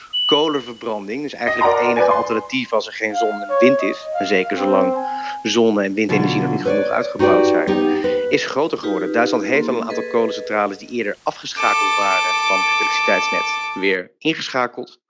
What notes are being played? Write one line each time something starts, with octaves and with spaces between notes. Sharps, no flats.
F#7
D#5
A#4 D5 F#5 A5 A#5 C6
B4 D5 G#5
C6
F5
C#5
D#5
F5
C4
G#5
B2 D3 F#3 F4
B4 C#5 D5
D#4 F#4 G4 B4 D5
B3 D#4 G4
B4
D#4 F4 G4 B4
A#3 A4 C6
G#4 A4 B4 D#5
A4 D6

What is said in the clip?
kolenverbranding, dus eigenlijk het enige alternatief als er geen zon en wind is, en zeker zolang zon- en windenergie nog niet genoeg uitgebouwd zijn, is groter geworden. Duitsland heeft al een aantal kolencentrales die eerder afgeschakeld waren van het elektriciteitsnet, weer ingeschakeld